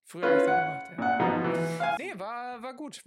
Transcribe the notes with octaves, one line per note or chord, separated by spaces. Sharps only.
C#4 E4 F4 B4
F#5
A#2 F#5
B2 F3 D#4
E3
F5 G#5